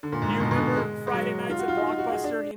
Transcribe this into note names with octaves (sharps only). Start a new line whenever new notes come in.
D3
A#2
G#2
A#2
B2
B2
D3
G#3
G#3
F#3
F4
F#4
F4
D#4
F4
F#4
G#4
D4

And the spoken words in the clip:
You remember Friday nights at Blockbuster? You